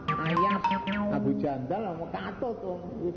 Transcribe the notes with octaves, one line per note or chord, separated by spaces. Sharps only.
D#3 D6
D#3
F3
C6
G3
A#5
G3
G3
G#3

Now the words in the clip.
Ayas Abu Jandal mau katut wong